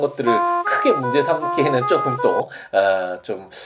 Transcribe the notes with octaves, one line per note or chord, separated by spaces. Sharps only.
F4
G#4
B4
F4
G#4
B4